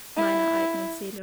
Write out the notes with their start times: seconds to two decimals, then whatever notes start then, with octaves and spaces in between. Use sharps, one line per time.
0.16 E4